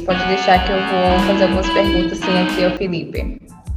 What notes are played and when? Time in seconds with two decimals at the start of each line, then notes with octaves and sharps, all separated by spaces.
0.11 C#4 F#5
1.10 G3 E4
1.64 E4
2.22 B1 D#4